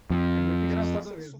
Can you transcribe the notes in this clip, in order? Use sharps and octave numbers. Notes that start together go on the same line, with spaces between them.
F2